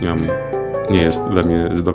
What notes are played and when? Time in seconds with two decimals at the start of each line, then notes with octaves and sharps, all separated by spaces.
0.13 C#3
0.28 C5
0.53 G4
0.74 C#5
0.88 A4
0.99 B3
1.16 G#4
1.43 B3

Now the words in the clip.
nie, mam, nie jest we mnie do